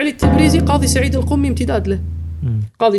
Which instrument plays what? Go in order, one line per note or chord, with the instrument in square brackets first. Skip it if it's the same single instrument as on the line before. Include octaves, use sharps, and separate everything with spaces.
[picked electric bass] E2 G#2 C#3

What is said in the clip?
علي التبريزي قاضي سعيد القمي امتداد له. قاضي